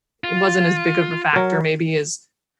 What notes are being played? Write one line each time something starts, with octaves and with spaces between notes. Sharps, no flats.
F4
F#3 A#4